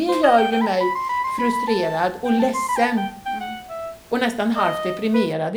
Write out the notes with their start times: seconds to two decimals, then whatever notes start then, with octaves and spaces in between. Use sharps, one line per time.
0.09 C5
0.23 D#5
0.38 G5
0.52 G5
0.61 B5
0.67 A5
0.81 B5
0.95 C6
1.09 B5
1.24 C6
1.39 B5
1.53 B5
1.68 A5
2.26 G5
2.39 A5
2.54 C6
2.69 B5
2.77 G5
2.83 A5
2.98 G5
3.26 G5
3.41 F#5
3.69 E5
4.56 D#5
5.14 B4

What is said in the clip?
gör ju mig frustrerad och ledsen. Och nästan halvt deprimerad